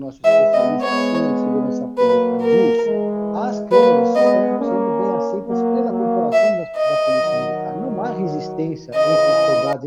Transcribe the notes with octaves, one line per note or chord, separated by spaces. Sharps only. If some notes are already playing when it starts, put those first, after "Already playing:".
E3 G#3 E5
G#3 B3 D#5
G#3 B3 C#5
F#3 A#3 B4
A#4
E3 G#3
F#3 A#3 B4
G#3 B3 D#5
A#3 C#4
F#3 A#3
F#3 A#3
E5
D#5
D#3 F#3
C#3 E3 D#5